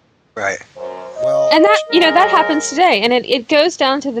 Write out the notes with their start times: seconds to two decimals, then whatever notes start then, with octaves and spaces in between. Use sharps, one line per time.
0.76 F#2 C5
1.15 D#5
1.89 F#3 G#3 A#4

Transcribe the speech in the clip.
Right. Well, and that you know that happens today and it, it goes down to the